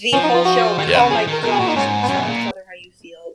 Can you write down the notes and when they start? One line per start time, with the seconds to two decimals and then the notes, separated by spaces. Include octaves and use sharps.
0.12 F3 C#4
0.23 D#4
0.35 F4
0.45 F#4
0.78 D#3
0.94 C#3
1.11 F3 G#4
1.27 D#3
1.33 A#4
1.43 B2 A#4
1.51 G#4
1.60 A#2 F#4
1.68 D#4
1.76 G#2 C#4
2.03 B3
2.08 F#2 C#4
2.18 B2
2.25 A#2